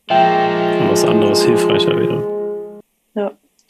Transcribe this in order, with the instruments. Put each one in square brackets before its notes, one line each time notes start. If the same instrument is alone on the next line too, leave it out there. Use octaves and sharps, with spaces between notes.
[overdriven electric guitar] F3 A#3 [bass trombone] G#3 [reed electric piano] E5 G5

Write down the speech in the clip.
Und was anderes hilfreicher wäre. Ja.